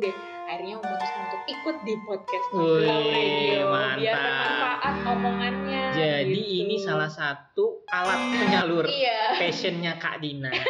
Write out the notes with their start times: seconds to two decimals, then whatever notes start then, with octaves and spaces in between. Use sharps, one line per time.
0.02 F4 A#4
0.83 D5 F#5
1.00 A#4 A5 C6
1.53 C6
2.28 B4
2.85 A#3 B3 A5
3.14 A#5
3.49 E3 D5
4.17 A#4
4.45 D4 A4
4.84 D#2 G3
7.88 G#5
8.05 B3 C5 D5
8.33 G#3 A#4 C6
8.47 B1 G3 G#5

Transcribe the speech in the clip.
deh. Akhirnya memutuskan untuk ikut di podcast Ngobrol Radio biar mantap. bermanfaat omongannya. Jadi gitu. ini salah satu alat penyalur Iya, passionnya Kak Dina